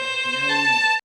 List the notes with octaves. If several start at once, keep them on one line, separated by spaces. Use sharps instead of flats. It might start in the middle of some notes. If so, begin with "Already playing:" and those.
Already playing: C5
A5